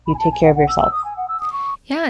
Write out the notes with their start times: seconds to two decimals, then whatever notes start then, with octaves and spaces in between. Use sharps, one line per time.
0.06 B5
0.14 G#5
0.19 A5
0.31 G#5
0.44 F#5
0.55 F#5
0.68 E6
0.79 E6
0.91 D#6
1.04 G#5
1.16 F#5
1.28 E6
1.40 D#6
1.52 C#6